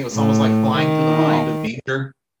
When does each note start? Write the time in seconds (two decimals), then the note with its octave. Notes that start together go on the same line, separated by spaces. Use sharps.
0.13 A2
0.75 D#3